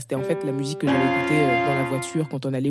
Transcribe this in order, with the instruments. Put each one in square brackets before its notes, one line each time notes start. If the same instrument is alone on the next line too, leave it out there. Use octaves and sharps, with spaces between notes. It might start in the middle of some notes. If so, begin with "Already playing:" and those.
[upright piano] G3
[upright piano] F2 C#4 [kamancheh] F4 F5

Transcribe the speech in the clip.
C'était en fait la musique que j'avais écoutée euh, dans la voiture quand on allait